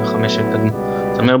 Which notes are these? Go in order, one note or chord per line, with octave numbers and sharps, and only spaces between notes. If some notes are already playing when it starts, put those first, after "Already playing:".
Already playing: A2 F#3 B3 E4
C#2 B2 G3 B3 D5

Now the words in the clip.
החמש שקדמו. זאת אומרת,